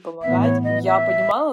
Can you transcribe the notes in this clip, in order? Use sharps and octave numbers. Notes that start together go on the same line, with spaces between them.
A2 E3 B3 E5
C#5
D#5
E5